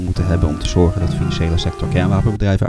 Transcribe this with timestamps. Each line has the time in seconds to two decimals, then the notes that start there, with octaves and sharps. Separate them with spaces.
0.15 F#2 D#3 G#3 B3 D4 E4
0.58 D#4 F4
1.00 E2 C#3 E3 G3 E4 F#4
1.21 F4 G4
1.42 F4 G4
1.58 G#4
1.64 F4 G4
1.85 E2 C#3 E3 G3 F4 G4
2.19 G4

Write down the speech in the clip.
moeten hebben om te zorgen dat de financiële sector kernwapenbedrijven